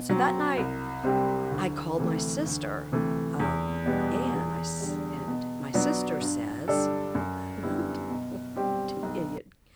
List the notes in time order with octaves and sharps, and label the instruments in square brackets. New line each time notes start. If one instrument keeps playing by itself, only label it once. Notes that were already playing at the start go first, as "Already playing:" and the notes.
Already playing: [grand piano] B2
F#3 C4
C2
C3 G3 C4 G4
D2
C3 E3 A3
D2
C3 E3 A3
E2
B2 G3 B3
E2
D3 G3
B2
F#3 B3 D4 F#4
G2
D3 G3 D4 A4
F#2
D3 G3 B3 E4
B2
G3 C4 G4
B1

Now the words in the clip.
So that night, I called my sister, um, Anne, I, and my sister says, two idiot